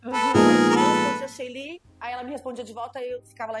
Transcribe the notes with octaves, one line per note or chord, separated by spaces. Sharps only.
A4 B4
A#2 F3 G#3 B3 D#4 G#4 A#4
A#4
A4 B4